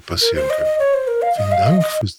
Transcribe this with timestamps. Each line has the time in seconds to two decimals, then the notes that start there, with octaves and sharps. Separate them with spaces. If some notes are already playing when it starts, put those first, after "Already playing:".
0.21 A#4
0.35 C5
0.50 D#5
0.65 D#5
0.79 C#5
0.94 C5
1.07 A#4
1.22 F5
1.37 D#5
1.52 F5
1.66 D#5
1.80 D#5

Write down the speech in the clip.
passieren können. Vielen Dank fürs